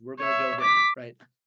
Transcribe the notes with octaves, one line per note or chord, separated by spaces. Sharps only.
C#5 E5
D6 B6